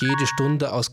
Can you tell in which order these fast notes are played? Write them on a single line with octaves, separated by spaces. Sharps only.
F#6 G#6 A#5 C#6 A#6